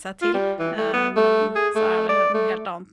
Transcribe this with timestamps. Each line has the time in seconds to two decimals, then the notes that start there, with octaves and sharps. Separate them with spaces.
0.22 F4
0.34 G3
0.59 E3
0.78 A3
0.93 B3
1.17 A3
1.56 G#4
1.75 A3
2.09 D5
2.34 A3